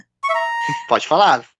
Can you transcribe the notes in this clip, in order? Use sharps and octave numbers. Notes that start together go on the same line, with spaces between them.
C#6
E5
A#5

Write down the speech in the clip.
Pode falar.